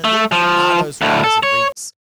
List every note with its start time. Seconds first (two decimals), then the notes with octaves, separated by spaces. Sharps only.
0.04 A3
0.32 F3
1.01 D2 A2
1.24 A4
1.43 C#5